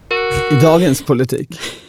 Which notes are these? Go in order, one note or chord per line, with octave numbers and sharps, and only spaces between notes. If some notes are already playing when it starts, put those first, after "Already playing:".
F#4 A#4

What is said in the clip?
i dagens politik.